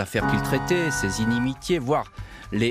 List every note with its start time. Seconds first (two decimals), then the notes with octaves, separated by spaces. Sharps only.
0.21 C#3 G#3 B4 F#5 A#5